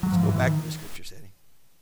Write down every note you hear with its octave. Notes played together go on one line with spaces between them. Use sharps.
F#3
G#2 F3
E3
G#2
E3
D#3